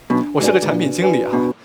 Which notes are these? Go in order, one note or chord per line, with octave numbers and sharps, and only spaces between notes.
B1 B2 D4
G#2 F#4 B4 D5 G#5
G#2
A#2 D4
F#4 B4 D5 G#5
B2 D4